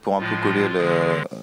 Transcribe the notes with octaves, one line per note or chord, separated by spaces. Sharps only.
A2 F3 G#3 F4
D3 G#3 G#4